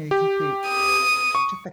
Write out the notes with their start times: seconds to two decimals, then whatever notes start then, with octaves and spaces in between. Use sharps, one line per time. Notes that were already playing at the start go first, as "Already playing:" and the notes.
0.11 G4
0.69 D#6
1.35 C#6